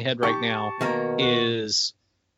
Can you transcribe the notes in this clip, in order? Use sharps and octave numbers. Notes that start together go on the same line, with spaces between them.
G4 A5 C#6
B2 D#3 A#3 A#4
F#4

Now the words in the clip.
head right now is,